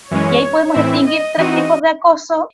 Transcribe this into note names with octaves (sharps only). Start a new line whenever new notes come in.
F#2 E3 G#3 C#4 C#5
A2 E3 C4 E4 E5
D#5
E3 C4 D#4 F#4 D#5